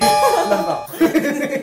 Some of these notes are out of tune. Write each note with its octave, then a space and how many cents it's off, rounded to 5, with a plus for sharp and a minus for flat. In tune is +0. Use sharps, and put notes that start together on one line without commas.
D5 +15 G#5 +0